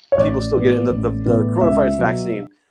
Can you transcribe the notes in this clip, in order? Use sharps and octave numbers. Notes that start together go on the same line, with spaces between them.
C#5
A1 D5
A2 E3 B3
A1
A2 E3 B3
C#2 E5
B2 F#3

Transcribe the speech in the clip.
people still get it. And the, the, the coronavirus vaccine